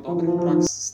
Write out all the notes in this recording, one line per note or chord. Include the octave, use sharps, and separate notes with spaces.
F3
E3
F3
F3
D#3